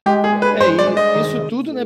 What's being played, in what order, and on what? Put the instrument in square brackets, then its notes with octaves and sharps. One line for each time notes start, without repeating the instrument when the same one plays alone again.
[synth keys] G#3 [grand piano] G4
[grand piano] G#4
[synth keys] G#3
[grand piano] B4
[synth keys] G2 [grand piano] C5
[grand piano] D5
[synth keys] G#3
[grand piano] D#5
[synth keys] D#3